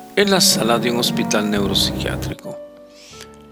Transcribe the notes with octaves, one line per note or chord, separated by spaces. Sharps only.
G3
D3 E3 F#3 G#3
A#3
F#1 C2 G2 D#3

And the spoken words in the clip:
en la sala de un hospital neuropsiquiátrico.